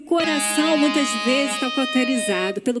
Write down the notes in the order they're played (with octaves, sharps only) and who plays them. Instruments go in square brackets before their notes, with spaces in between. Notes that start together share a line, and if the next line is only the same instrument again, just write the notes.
[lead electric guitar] D#5 G#5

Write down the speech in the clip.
coração muitas vezes está cauterizado pelo